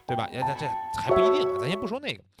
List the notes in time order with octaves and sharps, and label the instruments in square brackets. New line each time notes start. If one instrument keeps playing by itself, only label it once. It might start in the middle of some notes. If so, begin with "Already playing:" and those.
[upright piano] G5
A5
[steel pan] F#4 C#5 E5 [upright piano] C#6